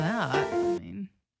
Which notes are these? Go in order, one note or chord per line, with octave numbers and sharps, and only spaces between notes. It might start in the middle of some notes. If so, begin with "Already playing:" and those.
Already playing: A3 E4 A#4
A3 E4 G4 A#4
F4
F4